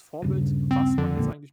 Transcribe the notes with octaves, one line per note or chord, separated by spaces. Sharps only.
D#1 G2 C#3
C4
F2 D3
E1 A#1 A#2